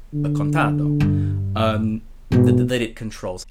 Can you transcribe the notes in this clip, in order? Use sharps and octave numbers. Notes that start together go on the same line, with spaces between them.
D3
G2 G3
C2 G#2 B2